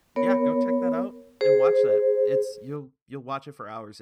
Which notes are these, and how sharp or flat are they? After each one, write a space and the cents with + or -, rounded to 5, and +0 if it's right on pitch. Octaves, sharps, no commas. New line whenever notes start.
B3 +0 A#4 -10 C#5 +0
G#4 +0 C5 +0